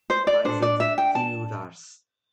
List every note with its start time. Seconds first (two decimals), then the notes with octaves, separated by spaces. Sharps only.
0.10 C5
0.27 D5
0.45 D4 A4 C5
0.62 D5
0.80 E5
0.98 G5
1.15 A5